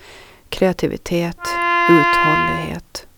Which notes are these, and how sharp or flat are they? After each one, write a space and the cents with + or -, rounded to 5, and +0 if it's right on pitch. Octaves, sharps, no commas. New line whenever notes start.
F4 -20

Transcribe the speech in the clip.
Kreativitet, uthållighet,